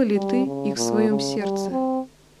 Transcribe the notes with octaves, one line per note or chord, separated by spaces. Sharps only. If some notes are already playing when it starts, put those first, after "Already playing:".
G3
C#3
A#2
C#3
G3
C4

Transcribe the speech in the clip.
ли ты их в своем сердце?